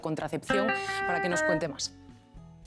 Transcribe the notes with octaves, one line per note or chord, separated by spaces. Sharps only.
C4
G4
G4
D#4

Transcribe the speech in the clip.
Contracepción, para que nos cuente más.